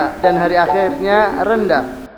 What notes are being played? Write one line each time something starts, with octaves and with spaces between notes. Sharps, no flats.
D#4
A#4 C#5 F#5 A5
D#4
A#4 C#5 F#5 A5
C#4
F#4 A4
C#4
F#4 A4
C4